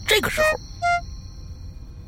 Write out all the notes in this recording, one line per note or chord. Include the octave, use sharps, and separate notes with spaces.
D#5
F5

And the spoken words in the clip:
这个时候，